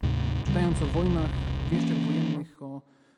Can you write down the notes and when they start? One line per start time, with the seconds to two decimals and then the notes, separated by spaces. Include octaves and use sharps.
0.03 D2 G#2 C3
0.45 D2 C#3 G3
0.68 E1 C2
1.72 E3 A#3 C4 C#4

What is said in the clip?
Czytając o wojnach, o wieściach wojennych, o